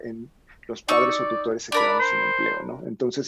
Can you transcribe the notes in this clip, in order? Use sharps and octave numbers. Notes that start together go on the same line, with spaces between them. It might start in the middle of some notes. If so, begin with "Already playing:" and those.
D#4 D5 C#6 E6
D4 A#4 D5 B5
C5